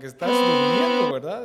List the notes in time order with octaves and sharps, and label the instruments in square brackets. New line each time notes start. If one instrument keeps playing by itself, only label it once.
[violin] B3 C4